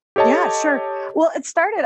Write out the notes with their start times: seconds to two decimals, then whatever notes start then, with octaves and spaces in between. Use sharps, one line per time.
0.16 G4 A4 C#5 D#5 A5